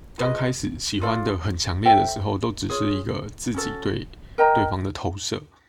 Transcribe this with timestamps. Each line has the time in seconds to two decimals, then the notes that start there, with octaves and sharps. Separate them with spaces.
0.18 F4 G#4 B4 D#5
1.01 F4 A4 D5 F5
1.85 A4 C5 E5 G5
2.70 F4 G#4 C#5
3.54 C#4 F#4 A4
4.38 A#4 D#5 G5 A#5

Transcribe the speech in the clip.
刚开始喜欢的很强烈的时候，都只是一个自己对对方的投射，